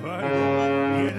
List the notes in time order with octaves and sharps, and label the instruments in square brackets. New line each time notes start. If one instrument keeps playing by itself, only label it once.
[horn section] C#3